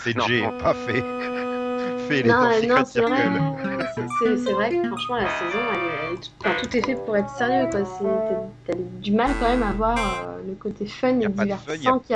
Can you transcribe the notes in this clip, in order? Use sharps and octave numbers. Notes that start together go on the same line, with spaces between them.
B3 D#6
D4
F#3
D#3
G3
E5
B2
D6
B3
C5
F4
A#3
D#6
D2 E4 D#5
F#2 C#3 D5
E3 F3 A#3 B3 D4 D#4
G2
C#4
F#4
E4
F#3
A3
F1 A2
C4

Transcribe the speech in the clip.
c'est non, Jay, bon, pas fait. Fait les Non, euh, non, c'est vrai. C'est- vrai que franchement, la saison, elle est, elle est tout, enfin, tout est fait pour être sérieux, T'as du mal quand même à voir euh, le côté fun et pas divertissant qu'il